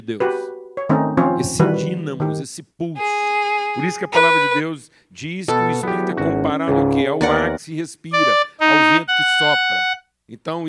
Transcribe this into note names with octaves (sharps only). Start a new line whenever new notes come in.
F#4 G4 B4
C#5
D#3 A3 C4 C#4 D#4
F3 C4 C#4 F4 C#5
D#3 E3 G3 F#4 B4
D#3 G4
G#4
B4
B2 B3 A4
E2 F#3 B3 G4
G#1 C#4 F#4
C#2 G#2 C#3
D#2 B3 A#4 D5 F#5
D5
D#4
F#5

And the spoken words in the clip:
Deus. Esse dínamos, esse pulso. Por isso que a palavra de Deus diz que o espírito é comparado ao quê? Ao ar que se respira, ao vento que sopra. Então,